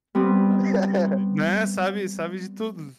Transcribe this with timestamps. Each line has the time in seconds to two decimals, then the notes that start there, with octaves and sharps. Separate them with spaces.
0.15 G3 B3 C4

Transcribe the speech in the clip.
Sabe de tudo dele. Né, sabe, sabe de tudo.